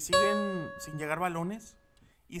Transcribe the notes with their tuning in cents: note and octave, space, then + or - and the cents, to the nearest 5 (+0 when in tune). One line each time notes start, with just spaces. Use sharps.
C#5 +10